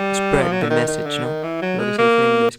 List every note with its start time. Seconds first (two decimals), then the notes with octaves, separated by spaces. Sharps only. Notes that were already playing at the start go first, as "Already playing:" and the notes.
Already playing: G3
0.41 F3
0.52 F#3
0.62 D3
0.70 D#3
0.88 D#3
1.06 D3
1.24 D#3
1.43 E3
1.62 F#3
1.79 G#3
1.98 A#3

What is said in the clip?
spread the message, ¿no? Lo que se dice en inglés